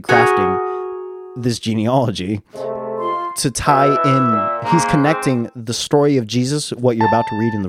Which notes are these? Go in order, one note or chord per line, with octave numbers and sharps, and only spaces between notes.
F#4 G#4 A#4
C3 G#3 A3
F4 C6
B2 E5
E3
A#2
G#2 A#3
C4
A5